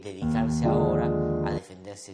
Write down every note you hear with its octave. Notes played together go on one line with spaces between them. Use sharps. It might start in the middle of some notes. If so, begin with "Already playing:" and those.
D#2
D3 F3 G#3